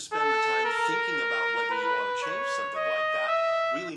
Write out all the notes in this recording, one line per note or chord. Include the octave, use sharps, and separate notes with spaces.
A4
A#4
B4
C#5
D#5
E5